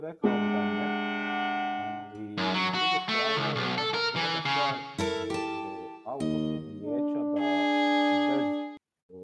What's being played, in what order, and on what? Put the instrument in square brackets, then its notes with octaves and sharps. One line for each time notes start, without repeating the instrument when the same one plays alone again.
[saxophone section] C3 D4 F#5 [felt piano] G#3
[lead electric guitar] F#2
F#3
F#4
A3
C#2
B1
A4
A#4
E3
C#3
[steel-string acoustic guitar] E4 A4 A#4
G4 A5
[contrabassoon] D#2 [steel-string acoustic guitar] D#5
[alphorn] D4
[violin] G#4